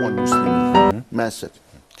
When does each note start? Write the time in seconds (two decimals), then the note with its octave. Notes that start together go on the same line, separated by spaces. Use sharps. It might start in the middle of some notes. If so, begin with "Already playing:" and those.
Already playing: B2 G6
0.18 B3
0.32 E6
0.46 B3
0.74 G3 A#5